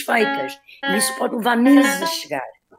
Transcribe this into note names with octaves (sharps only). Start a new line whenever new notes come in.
C#4
C#4
C4
C4
C4
C#4
E4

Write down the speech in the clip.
feitas e isso pode levar meses a chegar.